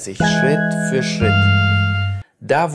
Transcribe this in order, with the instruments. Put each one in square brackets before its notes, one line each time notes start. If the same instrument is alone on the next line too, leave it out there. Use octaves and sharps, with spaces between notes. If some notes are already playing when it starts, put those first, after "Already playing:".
[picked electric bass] E3 G#3 [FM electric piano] F#6 G#6
[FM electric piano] G2 [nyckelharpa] F5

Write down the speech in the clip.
sich Schritt für Schritt. Da,